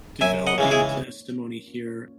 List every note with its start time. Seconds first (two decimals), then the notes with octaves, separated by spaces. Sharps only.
0.21 F#2 E5 G#5
0.47 D#5 F#5
0.58 C#3 E3 G#3
0.71 E4 G#4